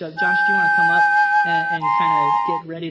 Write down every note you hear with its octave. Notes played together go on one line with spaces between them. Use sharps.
G#5 G6
G#5 A#5 C6